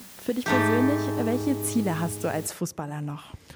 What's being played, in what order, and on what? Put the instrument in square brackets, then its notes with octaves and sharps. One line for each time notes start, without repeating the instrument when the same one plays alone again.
[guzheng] G#2 A3 G4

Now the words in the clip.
für dich persönlich, welche Ziele hast du als Fußballer noch?